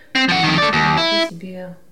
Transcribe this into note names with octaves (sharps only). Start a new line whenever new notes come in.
C4
F3 F#5
F2 D#3
A3 D5
D#2
E4